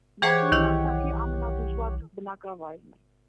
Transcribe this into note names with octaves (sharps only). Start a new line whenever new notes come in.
E3 G4 G#4 C5 C#5 F#5
B1 D#3 E4 G6